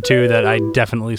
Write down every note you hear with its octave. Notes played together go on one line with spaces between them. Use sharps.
B4
D5
B4
G4
E4